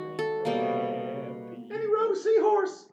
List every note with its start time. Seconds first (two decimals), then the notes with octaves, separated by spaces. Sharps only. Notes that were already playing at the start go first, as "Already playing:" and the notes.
Already playing: D#3 G#3 F#4
0.19 A4
0.45 B2 G3 A#3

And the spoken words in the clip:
You had crab people. And he rode a seahorse.